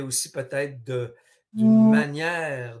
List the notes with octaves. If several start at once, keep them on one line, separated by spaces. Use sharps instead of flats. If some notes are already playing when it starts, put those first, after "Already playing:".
A3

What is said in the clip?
aussi peut-être d'une manière